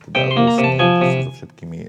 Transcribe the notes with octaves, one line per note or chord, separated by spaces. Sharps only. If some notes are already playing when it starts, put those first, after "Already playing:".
C3 G5
C6
A#3
A#5
C3
A5
F3 G#5
C3